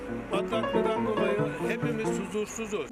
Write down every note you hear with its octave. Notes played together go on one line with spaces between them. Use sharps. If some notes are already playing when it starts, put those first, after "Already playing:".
Already playing: B4
A#2
F#3 A3
A#2 C5
C#5
F#3 A3 A#4
A4
A#2 A#4
C5
F#3 A3 C#5
C5
D3 B4
F3 A#3
D3
F3 A#3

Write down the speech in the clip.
Patlatmadan dolayı hepimiz huzursuzuz.